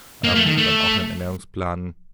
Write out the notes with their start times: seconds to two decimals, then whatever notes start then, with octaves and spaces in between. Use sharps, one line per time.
0.24 A#3
0.35 A3
0.46 D#3
0.58 A3